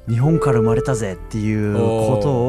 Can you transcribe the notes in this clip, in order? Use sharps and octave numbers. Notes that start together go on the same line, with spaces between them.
F#4
A4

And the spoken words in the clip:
日本から生まれたぜっていうこと